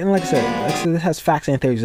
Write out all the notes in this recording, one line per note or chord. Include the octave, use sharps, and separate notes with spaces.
C4 C#4 F#4
F3 G3 G#3 A#3 B3 B4
A2 F4 G4 G#4 G5